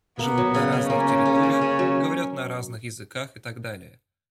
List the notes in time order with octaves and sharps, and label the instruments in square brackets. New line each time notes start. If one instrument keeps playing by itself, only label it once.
[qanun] A#3 [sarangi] B3
[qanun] F#3
C#3
C#3
[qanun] A#3 [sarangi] C#4
[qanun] A#3
C#3
A#3
C#3
F#3